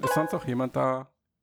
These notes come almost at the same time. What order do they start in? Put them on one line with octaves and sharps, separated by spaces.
C5 B4 G#5